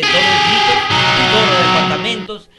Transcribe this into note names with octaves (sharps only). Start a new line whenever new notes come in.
G4 G#4
F#3 D#4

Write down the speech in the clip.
en todos los distritos, en todos los departamentos,